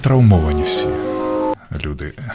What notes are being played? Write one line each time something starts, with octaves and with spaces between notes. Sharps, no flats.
F#4
G#3
F#2
G#2
F#4
C4
D#4
A4